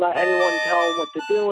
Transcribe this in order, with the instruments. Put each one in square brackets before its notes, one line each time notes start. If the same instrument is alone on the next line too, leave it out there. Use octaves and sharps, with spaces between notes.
[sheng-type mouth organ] D#5 A5
[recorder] D6
D6
[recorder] A5 [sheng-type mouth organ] F#6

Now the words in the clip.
let anyone tell him what to do